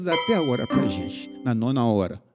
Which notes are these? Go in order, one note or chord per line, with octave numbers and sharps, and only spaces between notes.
B4 B5 C7 G7
G3 C4 D4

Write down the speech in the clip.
dá até a hora para a gente, na nona hora,